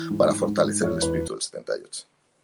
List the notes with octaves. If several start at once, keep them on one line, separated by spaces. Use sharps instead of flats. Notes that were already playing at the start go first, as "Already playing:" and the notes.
Already playing: E3
G#2
G#2
G#2
G#2
E2 C#5
E2 B4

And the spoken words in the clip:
para fortalecer el espíritu del 78.